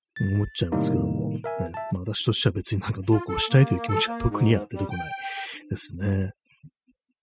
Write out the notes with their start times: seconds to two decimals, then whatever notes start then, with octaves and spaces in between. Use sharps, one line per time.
0.16 A6
0.72 A2 C3 D#3 G3 A#3 D#4
1.44 A#4 E5 G#5
1.74 E5 A5
3.11 F4
3.29 A4
3.50 A#3
3.89 A4
4.08 A#3
4.29 G#2
4.75 G3
4.90 G5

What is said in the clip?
思っちゃいますけども、ね、まあ私としては別になんかどうこうしたいという気持ちは特には出てこないですね。